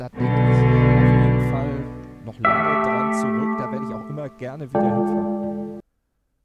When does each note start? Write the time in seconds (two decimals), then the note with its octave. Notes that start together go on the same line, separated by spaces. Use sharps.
0.14 B1 B2 D3
2.45 A3 G4 E5
4.75 G#3 F4 A4 D5 G5